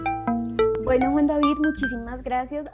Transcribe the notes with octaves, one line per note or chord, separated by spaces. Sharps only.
G5
A#3
A4
F#5
D6
G6
G6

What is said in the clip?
Bueno, Juan David, muchísimas gracias.